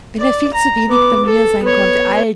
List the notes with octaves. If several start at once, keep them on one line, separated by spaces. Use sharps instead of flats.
D5
A#5
B3 D6
A4
B3 C#5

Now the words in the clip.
wenn er viel zu wenig bei mir sein konnte, all